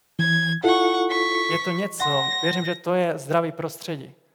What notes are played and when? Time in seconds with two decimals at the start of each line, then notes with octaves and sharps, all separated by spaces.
0.19 E3 G#6
0.64 E4 F4 A4 F#5 C#6
1.10 C#6 B6
2.00 F#5 C6 A#6